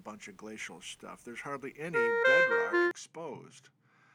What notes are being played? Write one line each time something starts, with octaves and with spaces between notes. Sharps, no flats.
A#4
C5
A#4
F4